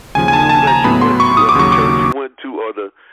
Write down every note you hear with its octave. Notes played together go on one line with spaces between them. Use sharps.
D#2 C#3 F3 G#5
G#5
A5
A5
A#5
A2 F#3 B3 B5
C6
C#6
D#6
D6
D#2 C#3 F#3 C#6
D6